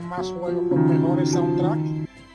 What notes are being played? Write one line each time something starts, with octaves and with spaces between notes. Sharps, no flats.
F#3
F3
C#3
D#3
D#3
F3
D#3